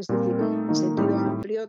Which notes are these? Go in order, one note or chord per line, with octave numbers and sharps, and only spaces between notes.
A#2 G3 C4 F4 A#4
A3 D#4 A4
D#3 A#3 D#4
A2 G3 C4 D#4 G4
A2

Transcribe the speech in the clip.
es decir, en sentido amplio,